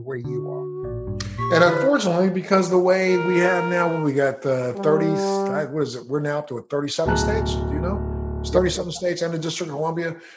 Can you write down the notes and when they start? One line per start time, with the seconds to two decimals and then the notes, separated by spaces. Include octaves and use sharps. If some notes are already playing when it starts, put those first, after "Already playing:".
0.24 D3 F#4
0.83 A1 A#2 D5
1.07 G2
1.39 A#2 G4 C#6 B6
1.65 D3 E4 B4 D5
3.08 A#4
4.76 G3
7.05 D1 B2 G#4 A5 A#5 F#6